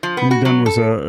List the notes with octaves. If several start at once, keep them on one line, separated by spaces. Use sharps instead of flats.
F3
B3
F#4
F#3
A4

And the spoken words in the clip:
Andy Dunn was a,